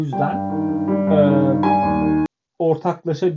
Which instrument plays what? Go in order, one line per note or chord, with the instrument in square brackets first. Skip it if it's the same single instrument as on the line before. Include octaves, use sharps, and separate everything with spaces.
[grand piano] G3 G5
G2
D#3
G2
G3
G2
D#3
G2
G3 G#5
D#2
D#3